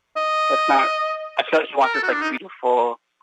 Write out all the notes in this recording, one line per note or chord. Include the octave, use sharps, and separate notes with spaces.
D#5
A#4
A4
F#4
D4
D#4